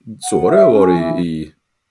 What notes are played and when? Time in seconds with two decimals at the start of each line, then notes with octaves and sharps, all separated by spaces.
0.23 F#5
0.49 E5
0.70 C#4
0.93 E3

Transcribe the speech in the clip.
Så har det varit i, i